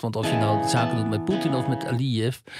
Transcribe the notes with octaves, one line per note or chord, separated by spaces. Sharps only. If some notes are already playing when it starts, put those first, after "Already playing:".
C#3 E3 G#3 B3 A5
E3 B3 A5
C#3 E3 B3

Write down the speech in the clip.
Want of je nou zaken doet met Poetin of met Aliyev,